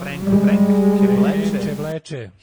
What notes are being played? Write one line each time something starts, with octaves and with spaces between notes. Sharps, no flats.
G3 G#3